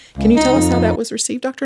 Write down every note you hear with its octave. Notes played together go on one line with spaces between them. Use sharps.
C#2
D#4
F2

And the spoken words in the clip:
Can you tell us how that was received, Dr.